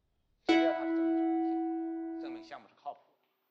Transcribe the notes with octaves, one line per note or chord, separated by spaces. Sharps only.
E4 E5 F#5